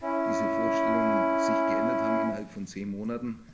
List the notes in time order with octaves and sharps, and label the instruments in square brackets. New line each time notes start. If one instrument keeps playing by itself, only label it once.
[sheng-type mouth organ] C#4 E4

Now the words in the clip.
diese Vorstellungen sich geändert haben innerhalb von zehn Monaten